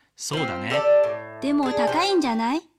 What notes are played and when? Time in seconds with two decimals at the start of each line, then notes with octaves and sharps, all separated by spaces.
0.33 F3 C4
0.70 G4 A4 C5 D5
1.04 A2
1.63 D4 G#4
1.87 F3 G4
2.24 G4